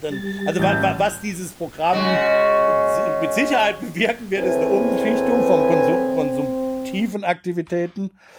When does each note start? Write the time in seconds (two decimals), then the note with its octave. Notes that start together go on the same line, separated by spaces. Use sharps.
0.10 G3 A6
0.59 A1 G6
1.93 C#3 G#3 F#4
4.36 E2 A2 C4 G#5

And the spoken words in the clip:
dann also was dieses Programm mit Sicherheit bewirken wird, ist eine Umschichtung vom Konsum, konsumtiven Aktivitäten.